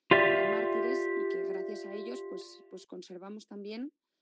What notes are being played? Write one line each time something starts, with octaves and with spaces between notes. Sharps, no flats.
F4 G4 D5 E5